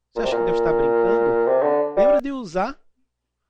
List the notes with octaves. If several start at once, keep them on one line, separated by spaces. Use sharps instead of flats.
A#2
C3
A#2
C3
D3
G3